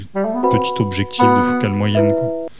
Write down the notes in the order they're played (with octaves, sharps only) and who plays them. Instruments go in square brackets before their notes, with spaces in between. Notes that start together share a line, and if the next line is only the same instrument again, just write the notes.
[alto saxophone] G3
A3
B3
[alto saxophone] C4 [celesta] F#4 B4 F#5 B5
[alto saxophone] B3 [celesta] F#4 B4 F#5 B5
[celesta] E4 B4 E5